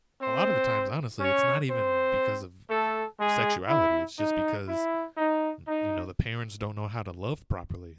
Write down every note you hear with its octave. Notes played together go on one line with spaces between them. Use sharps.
C4 C5
C#4 C#5
C4 C5
A3 A4
G#3 G#4
E4
D#4
E4
D#4
D#4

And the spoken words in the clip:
a lot of the times, honestly, it's not even because of sexuality. It's just because you know the parents don't know how to love properly.